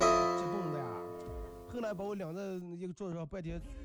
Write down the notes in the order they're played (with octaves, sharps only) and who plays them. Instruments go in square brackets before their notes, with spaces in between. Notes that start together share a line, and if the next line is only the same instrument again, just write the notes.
[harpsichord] F2 E4 D#5 E5 D#6